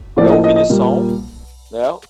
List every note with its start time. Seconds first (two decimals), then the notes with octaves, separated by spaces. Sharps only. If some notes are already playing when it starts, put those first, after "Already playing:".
0.17 A2 F3 A#3 D5
0.30 D#5
0.44 D#5
0.56 D#5
0.69 A#2 G3 A#3